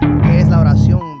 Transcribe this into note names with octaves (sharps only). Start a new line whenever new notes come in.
D#1 D2 D4
G#1 C#2 C3 D#3